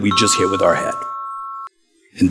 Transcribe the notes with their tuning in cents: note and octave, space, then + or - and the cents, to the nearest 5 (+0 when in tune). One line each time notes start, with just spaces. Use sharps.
C#6 -20 E6 +20